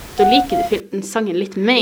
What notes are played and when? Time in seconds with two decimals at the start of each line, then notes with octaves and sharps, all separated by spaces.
0.18 F#5
0.50 F5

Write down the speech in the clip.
da liker du den sangen litt mer.